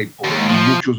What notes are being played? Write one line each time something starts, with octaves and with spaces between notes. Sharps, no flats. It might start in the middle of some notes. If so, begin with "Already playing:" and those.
D#2
F3